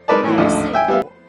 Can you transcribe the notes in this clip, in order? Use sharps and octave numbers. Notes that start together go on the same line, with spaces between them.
G#3 D#4 A#4 B4 D5 A5
A2 E3
A1 D2 G#2 D3 F3
E5 G5 G#5
G3 B3 E5 F5